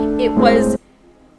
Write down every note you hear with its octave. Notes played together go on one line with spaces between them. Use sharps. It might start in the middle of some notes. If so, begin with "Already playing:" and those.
Already playing: A3 D4 A4
A2 G#3 C4